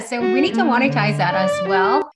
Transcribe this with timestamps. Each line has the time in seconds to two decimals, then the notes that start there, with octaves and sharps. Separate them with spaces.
0.21 F#4
0.50 A#3
0.87 D3
1.31 D5
1.69 G4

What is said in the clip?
So we need to monetize that as well.